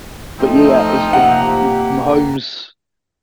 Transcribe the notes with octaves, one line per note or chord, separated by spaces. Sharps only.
F3 A3 C4 D#4
C3 A#3 G4 F#5 A#5